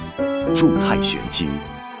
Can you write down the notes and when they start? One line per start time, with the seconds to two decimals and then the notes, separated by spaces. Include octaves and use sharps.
0.19 C#4
0.47 E3
0.76 G3